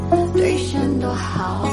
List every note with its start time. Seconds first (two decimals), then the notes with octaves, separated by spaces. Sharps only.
0.12 F4
0.35 F#4
0.77 D#3 G3 B3 D4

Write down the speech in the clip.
兑现多好